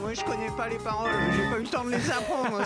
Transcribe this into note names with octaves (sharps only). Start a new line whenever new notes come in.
A2 G4 G#4 A#5
C#2 F4 A4 D#5 A5 B5 A6